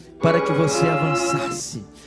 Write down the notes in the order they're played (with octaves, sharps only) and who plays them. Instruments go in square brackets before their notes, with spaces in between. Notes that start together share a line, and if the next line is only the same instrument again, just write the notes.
[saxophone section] G3 G#4 [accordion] C#4 [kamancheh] B4 C#6
[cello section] F4 [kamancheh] E6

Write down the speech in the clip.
para que você avançasse.